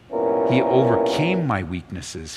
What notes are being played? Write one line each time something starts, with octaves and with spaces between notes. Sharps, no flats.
C2 A#2 B3 C#4 E4 A#4